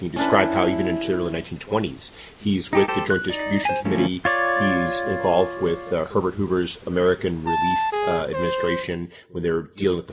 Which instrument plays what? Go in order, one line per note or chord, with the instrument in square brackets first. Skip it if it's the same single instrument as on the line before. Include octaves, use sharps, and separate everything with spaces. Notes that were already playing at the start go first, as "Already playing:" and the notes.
[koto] C#4 D4 B4 [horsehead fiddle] E4
[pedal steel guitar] D#4 G4 A4
G4 A4 C5
F#6
D#4 D5
C5 G#5
D3 F3 A3 A#3 C#4
F4 C#5 D5
[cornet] A5
G#4
C5